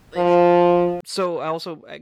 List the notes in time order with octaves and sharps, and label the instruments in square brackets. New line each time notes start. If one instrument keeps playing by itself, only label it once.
[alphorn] F3